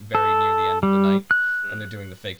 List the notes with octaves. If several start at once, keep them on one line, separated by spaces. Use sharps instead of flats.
A4
G3
F#6